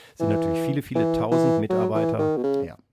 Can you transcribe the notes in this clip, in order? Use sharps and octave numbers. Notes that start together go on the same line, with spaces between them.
E3
E3
E3
F#3
E3
D#3
B2
C#3